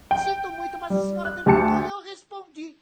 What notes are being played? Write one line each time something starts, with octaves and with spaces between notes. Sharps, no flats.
G5
G3
F#6
D2 G4 A5 C#7